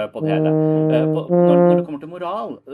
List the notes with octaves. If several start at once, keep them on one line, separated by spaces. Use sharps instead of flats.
D#3
F3